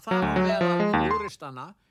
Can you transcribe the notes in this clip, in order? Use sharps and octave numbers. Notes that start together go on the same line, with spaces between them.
F#3
D2
F#3
E5
F3
G#3
D#2
C6